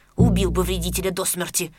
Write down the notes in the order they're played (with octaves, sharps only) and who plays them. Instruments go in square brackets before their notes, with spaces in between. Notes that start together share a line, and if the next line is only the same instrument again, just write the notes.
[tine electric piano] A#1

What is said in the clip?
Убил бы вредителя до смерти.